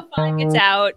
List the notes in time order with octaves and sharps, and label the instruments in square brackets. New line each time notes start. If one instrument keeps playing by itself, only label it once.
[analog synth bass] D#3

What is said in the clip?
five gets out.